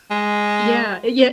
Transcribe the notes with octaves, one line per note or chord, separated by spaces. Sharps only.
G#3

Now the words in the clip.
Yeah, yeah,